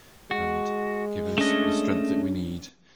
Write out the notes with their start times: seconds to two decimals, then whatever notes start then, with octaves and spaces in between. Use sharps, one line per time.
0.31 G#3 F#4
1.38 A3 C#4 D4 D#5